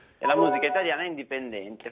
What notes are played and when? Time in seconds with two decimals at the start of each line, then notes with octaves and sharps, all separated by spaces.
0.24 B5
0.30 D5
0.36 G#4
0.42 F#5